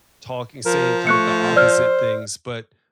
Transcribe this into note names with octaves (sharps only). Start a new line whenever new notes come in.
F3 A#4
A3 C#6 F#6 C#7
C5 D5 E6 F6